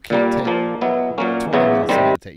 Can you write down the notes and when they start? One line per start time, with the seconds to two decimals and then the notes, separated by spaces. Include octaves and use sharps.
0.10 A#2 G3 A#3
0.45 A#2 F3 A#3
0.81 B2 F#3 B3 E4
1.18 A#2 F#3 A#3 C#4
1.53 E2 C#3 F#3 B3 E4
1.89 C3 D#3 G3 C4